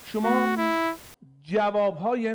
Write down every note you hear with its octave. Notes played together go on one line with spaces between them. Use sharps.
A3 F#4
E4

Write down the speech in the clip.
شما جوابهای